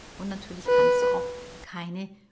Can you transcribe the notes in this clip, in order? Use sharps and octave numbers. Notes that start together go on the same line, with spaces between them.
B4